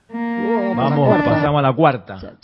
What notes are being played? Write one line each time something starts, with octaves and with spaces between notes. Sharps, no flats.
A#3
D4